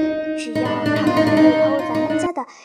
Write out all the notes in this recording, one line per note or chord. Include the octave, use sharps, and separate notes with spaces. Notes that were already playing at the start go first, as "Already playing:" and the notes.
Already playing: D#4
D#4
D4
D4
D#4
F4
D#4
D4
D#4
F4
D#4
D4